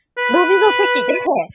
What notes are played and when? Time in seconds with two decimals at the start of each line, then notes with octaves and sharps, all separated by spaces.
0.18 B4